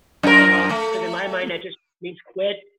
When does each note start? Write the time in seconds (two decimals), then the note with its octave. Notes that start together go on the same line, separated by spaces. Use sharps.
0.23 F#2 A#4
0.70 A3